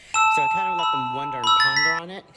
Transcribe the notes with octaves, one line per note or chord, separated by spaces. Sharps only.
A5 E6 E7
B5 E6
B5 E6
A6
B6